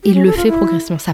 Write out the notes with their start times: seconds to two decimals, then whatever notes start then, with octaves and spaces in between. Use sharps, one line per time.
0.04 G4
0.15 C#4
0.26 A4
0.37 F4
0.48 E4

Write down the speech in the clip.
il le fait progressivement. Ça